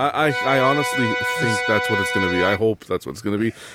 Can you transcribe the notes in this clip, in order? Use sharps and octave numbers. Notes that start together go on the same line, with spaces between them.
B4 F#5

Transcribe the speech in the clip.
I, I I honestly think that's what it's going to be. I hope that's what it's going to be.